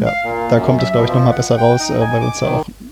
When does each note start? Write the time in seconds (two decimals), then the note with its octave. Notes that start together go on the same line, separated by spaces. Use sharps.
0.06 F5
0.24 A#2
0.56 F#2
0.79 E5
0.95 B2
1.07 F3
1.31 F#5
1.58 G5
1.80 D#4
2.01 G#5
2.21 D6
2.42 D#3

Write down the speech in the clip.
ja, da kommt es, glaube ich, nochmal besser raus, äh, weil wir uns da auch